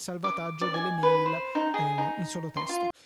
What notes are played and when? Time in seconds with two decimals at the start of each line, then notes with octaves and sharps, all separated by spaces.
0.24 D6
0.61 D5
0.74 G#5
1.03 B4
1.26 C5
1.55 D#4
1.74 G#4
1.98 D#4
2.57 C6
2.69 F4